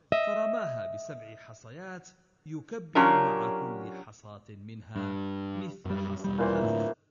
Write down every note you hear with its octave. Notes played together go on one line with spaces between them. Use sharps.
D#5 E5
F#3 C#4 D4 F4 G4 A#4
G2
F#2 G3
E1 G3
A#2 E3 C5
D2 A2